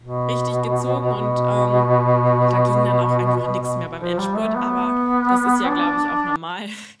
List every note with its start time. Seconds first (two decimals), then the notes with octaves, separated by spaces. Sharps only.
0.01 B2
1.15 B2
3.42 B2
3.60 B2
3.99 F3
4.18 G3
4.36 A3
4.56 B3
5.68 D4